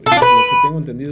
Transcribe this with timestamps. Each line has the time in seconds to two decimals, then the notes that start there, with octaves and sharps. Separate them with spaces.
0.06 A4
0.11 F4
0.17 D4
0.22 B4